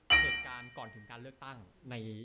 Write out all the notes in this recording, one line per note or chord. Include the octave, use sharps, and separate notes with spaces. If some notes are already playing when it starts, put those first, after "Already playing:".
A#6 D7 F#7